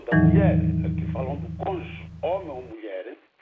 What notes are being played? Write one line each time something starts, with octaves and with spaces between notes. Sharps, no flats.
E2 A2 D#3 E3 F#3 D#4